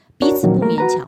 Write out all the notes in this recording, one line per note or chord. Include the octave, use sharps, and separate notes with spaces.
D4 F#4 A#4 C#5
A#2 D#3 F3 F#3 A#3 C#4
A3 A#3 A#4
F#4 B4 A#5